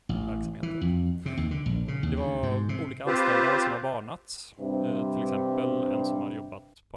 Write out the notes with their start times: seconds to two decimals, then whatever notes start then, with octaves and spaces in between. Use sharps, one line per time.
0.09 A1
0.63 E3
0.81 F2
1.26 C3
1.37 D#2
1.51 D3
1.66 A#1
1.88 C#3
2.03 D#2
2.17 D2
2.43 G#2
2.69 C3
3.07 C4 F4 G4 B4 C5
4.59 G2 C3